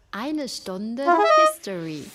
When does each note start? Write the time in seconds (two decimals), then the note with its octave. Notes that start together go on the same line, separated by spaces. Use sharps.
1.07 F4
1.12 E4
1.18 G#4
1.24 E5
1.30 D#5